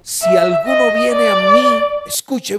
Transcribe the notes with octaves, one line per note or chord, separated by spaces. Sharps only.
E5
D#5
D5